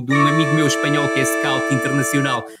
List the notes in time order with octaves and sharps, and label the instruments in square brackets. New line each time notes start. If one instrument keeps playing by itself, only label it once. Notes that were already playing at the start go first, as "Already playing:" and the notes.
[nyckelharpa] E4 A4 [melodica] D5 [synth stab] C#6 D6 A#6